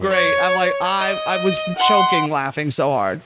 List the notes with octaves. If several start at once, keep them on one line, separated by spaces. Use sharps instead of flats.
C#5
D#5
F#5 C6